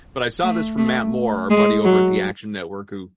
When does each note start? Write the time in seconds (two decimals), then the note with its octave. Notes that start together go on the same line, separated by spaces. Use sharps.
0.43 A3
0.78 A3
1.50 G#3
1.85 F#3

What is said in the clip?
But I saw this from Matt Moore, our buddy over at the Action Network, who